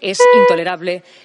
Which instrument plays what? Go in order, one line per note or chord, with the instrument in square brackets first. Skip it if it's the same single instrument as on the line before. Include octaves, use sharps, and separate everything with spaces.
[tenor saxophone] B4